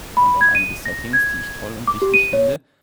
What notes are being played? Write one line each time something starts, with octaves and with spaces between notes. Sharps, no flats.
B5
G#6
D#7
A#6
G#6
D6
G4
D#7
C#5